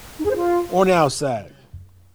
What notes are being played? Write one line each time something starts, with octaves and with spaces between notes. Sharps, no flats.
D#4
G#4
C5
F4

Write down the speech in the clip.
or on the outside.